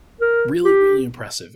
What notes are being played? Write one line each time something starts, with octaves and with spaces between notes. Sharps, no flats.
A#4
G4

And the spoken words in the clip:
really, really impressive.